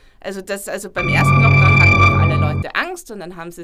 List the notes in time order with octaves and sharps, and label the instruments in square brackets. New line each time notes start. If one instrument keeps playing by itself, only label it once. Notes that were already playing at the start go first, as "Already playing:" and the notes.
[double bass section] F#1 G2 C#3 [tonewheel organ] D6